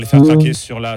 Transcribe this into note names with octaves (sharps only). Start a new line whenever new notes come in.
C#3
D#3